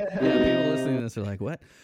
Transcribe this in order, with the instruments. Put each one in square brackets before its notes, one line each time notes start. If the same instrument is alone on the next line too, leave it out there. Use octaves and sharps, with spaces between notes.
[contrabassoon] C3 [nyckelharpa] D#4
[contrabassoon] B2
C3